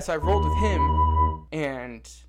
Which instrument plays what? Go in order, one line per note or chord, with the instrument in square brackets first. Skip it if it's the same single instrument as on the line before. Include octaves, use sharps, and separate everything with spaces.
[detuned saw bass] D#2 [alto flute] B5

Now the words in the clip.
so I rolled with him, and